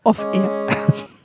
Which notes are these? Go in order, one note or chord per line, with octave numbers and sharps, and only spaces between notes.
G#3 C#4 D#5 D6